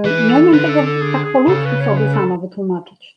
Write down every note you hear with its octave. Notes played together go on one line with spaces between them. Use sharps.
E3 B4
A4
D3 B4
A4
A4
G#4
G#4
C#3 A4
B4
C#5
B4
A4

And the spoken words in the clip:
Nie umiem tego tak po ludzku sobie sama wytłumaczyć.